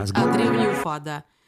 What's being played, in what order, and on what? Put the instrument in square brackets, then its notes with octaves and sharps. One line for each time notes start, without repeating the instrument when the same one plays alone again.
[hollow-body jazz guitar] A#2 [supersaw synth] C#3 B3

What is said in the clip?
А, а Древний Уфа, да.